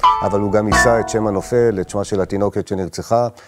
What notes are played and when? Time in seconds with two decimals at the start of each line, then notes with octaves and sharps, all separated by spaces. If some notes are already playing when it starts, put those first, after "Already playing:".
0.03 A4 B5 D6
0.72 B1 A#3 E4 F#4 A6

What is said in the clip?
אבל הוא גם יישא את שם הנופל, את שמה של התינוקת שנרצחה,